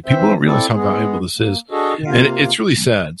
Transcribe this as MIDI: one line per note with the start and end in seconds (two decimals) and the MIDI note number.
0.06 0.33 52
0.06 0.33 60
0.06 0.33 72
0.06 0.33 76
0.46 0.66 60
0.46 0.66 64
0.46 0.66 69
0.46 0.66 74
0.74 1.18 56
0.74 1.18 59
0.74 1.18 68
1.37 1.58 58
1.71 1.94 62
1.71 1.94 66
1.71 1.94 68
1.71 1.94 69
1.71 1.94 75
2.06 2.51 48
2.06 2.51 58
2.06 2.51 65
2.06 2.51 77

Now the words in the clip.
People don't realize how valuable this is, yeah. and it's really sad.